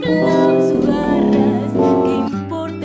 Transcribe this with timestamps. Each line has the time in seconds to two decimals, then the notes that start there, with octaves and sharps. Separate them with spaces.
0.05 F3 D#4
0.21 C3
0.75 E1 B3
1.07 C#2
1.75 F#2 C4 F4 A4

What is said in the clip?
clave sus garras. ¿Qué importa